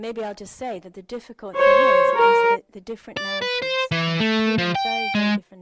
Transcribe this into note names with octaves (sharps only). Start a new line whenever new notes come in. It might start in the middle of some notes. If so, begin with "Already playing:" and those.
C5 C#5
A#4
D5
B4
C5
E3
A3
F3
G5
G#3